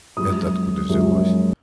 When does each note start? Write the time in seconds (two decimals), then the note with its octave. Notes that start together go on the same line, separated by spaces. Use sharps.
0.17 F#2 F3 G#3 D#6
0.89 F#2 F3 G#3